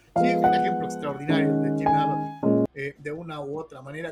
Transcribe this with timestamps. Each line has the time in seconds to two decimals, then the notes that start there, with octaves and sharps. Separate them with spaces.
0.16 F3 G#3 B3 F5
0.44 F#5
1.29 D#3 G#3 C#4
1.86 G#5
2.43 A#2 G#3 C#4